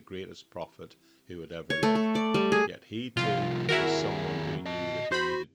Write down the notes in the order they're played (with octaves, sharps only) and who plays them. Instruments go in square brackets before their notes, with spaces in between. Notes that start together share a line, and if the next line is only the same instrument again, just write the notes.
[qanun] C#5
A3
A4
D5
G3
G#4
[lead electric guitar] C2 F3 [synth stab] F4
[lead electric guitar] D#2 G#4 [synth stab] E4 F#4 A#4
[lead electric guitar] D#5 A5
[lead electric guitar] F#4 [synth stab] C5 B5